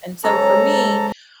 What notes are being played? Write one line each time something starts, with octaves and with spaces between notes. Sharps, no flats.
G#2 C#3 F#3 A4 A#5